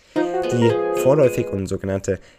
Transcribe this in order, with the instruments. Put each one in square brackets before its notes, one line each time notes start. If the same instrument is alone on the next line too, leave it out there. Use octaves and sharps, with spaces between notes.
[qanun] F3 [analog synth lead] D#4
[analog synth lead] F#4
[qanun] G#3 B3
[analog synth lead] F#4
A#4
[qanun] F3 [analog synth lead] G#4
[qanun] G#3 B3
G#3